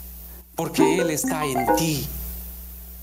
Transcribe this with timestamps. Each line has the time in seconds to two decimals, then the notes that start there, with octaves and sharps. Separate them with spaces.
0.78 C4 D4 E4 G4 A5 A#5
0.99 B4 C5
1.24 C4 A#6
1.42 C6
1.55 F5 G5 C7
1.68 D#4 B4 C5 G#5 A#5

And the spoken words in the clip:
porque Él está en ti.